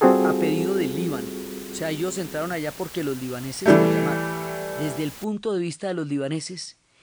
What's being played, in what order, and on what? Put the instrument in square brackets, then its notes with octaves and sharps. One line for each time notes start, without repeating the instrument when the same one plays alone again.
[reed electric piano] G3 C4 F4 F#4 G#4 A4
[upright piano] E3 G3 A3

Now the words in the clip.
a pedido del Líbano. O sea, ellos entraron allá porque los libaneses los llamaron. Desde el punto de vista de los libaneses,